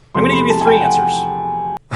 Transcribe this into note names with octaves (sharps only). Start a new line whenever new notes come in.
E2 C3 F3 A3 C6
B5
A5
G#5
G5
F#5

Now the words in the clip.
I'm going to give you three answers.